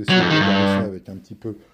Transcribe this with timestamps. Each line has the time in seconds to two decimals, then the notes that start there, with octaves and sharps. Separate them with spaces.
0.09 F#3
0.20 F2
0.30 D#3
0.41 G2